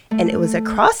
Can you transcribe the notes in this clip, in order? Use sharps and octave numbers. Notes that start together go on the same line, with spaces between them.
A3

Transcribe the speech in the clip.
and it was across